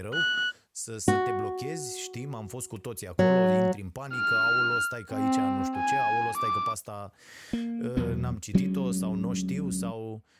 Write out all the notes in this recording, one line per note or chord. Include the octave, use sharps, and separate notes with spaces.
F#6
F#4
F#3
F6
C4
G#5
D6
A#3
E2 B2 F#3 B3
D2 F#3 G#3 C#4